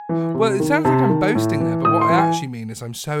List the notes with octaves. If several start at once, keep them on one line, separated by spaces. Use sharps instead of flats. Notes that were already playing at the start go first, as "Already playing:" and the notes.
Already playing: G#5
E3
C3
D#3
C3 A5
D#3
A2
E3
A2 D#6
C6
E3
G#5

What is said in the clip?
well, it sounds like I'm boasting there, but what I actually mean is I'm so